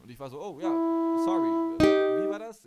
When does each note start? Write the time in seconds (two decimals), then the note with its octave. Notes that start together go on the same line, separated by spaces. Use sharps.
0.62 E4
1.80 D#4 G4